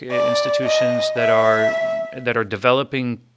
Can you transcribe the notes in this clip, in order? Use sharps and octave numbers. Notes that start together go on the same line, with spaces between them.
D5
D#5
E5